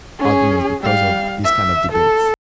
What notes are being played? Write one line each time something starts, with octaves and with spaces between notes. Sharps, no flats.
C#4 G#4
G3 F5
E5
A4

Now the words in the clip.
arguments because of these kind of debates